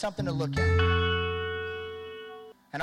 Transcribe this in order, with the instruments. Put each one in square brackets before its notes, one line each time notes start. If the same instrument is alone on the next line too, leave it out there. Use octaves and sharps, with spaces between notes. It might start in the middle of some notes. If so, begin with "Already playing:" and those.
[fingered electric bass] C#3
[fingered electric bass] F2 [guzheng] A4
[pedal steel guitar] F#4 F#6